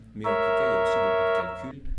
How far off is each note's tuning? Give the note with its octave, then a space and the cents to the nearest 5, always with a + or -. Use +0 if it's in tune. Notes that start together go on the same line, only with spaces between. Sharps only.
A#4 +0 C#5 +0 E5 +0